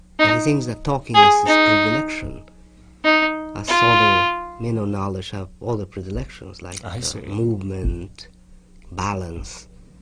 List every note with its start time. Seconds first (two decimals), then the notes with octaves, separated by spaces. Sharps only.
0.19 D#4
1.14 G#4
1.46 D#4
3.04 D#4
3.68 F4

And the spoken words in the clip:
But he thinks that talking is his predilection as other men of knowledge have other predilections like uh, movement, balance.